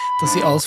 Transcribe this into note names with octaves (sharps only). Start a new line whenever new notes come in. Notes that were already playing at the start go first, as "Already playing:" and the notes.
Already playing: B5
G#2 G#3 D4
B5